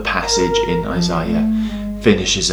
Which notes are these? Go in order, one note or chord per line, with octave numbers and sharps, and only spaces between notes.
A#4
F3
A3
G#3